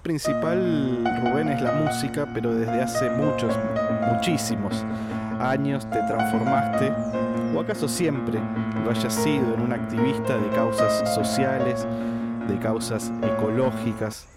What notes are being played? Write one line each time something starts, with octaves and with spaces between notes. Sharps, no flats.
A#2 D#5
A#2
A#2
A#2
A#2 F#5
A#2 F#5
A#2 F5
A#2 D#5
A#2 F#5
A#2
A#2
A#2
A#2 F5
A#2
D#5
A#2
C5
A#2
A2 C#5
A2
D#5
A2
F5
A2
A2
A2
A2
A2
A2
A2
A2
A2
A2 F5
A2
F#5
A2
F5
A2
A#2 D#5
A#2
A#2 C5
A#2
A#2
A#2
A#2
A#2
A2
A2
A2
A2
A2 A#4
A2
A2
A2
A2 A#4
A2
C5
A2
C5
A2
A2 D#5
A2
F5
A2
F5
A2
A#2 C#5
A#2
A#2
A#2
A#2
A#2
A#2
A#2
A2 C#5
A2
A2
A2